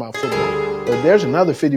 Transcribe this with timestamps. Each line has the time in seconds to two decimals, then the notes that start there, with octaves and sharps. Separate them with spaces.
0.14 G#4
0.23 A4
0.32 D2 D3 G3 G#4 A#4
0.87 B4
0.92 G#4 A#4